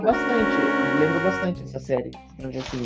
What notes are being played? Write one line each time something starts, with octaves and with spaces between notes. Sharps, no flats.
D2 C#4 F#4 A#4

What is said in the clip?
bastante. Lembra bastante essa série.